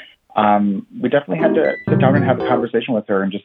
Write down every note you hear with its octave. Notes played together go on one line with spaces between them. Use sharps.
G#3 B3 D#4 E4 F#4 G4
B6
A#2 C#3 F3 G3
A2 F3 A#3 F#4 F5
E4 G4 A#4 C5 F#5